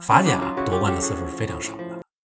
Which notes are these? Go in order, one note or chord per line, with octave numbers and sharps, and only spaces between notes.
C#3 C#4 D#4
F#3 D4 E4
F#3 D#4 F4
C#3 E4 F#4
C#3 F4 G4
F#3 G4 A4
A2 F#4 G#4
F3
F3
A2
A2
F3